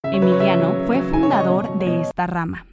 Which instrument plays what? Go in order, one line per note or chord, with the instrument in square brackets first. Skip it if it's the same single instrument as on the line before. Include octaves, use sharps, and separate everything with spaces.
[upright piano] C#3 E5
C#5
F#3 B4
C#5
C#3 E5
F#3
C#3
F#3
C#3 G#5
C#5
F#3 D#5
C#6
B2
F#3
C#5
B2 D#5